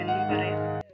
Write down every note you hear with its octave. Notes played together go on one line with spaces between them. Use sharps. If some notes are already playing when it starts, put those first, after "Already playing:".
Already playing: G#2 D#3 G#3 F5
F#5
G#2 D#3 G#3